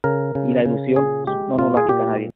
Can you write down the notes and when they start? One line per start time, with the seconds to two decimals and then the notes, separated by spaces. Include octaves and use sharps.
0.04 C#3 A#4
0.35 C#3
0.66 C#3
0.96 A#2 G#4
1.27 G#3 G4
1.58 A#2 F4
1.77 G#4
1.89 A#2 G4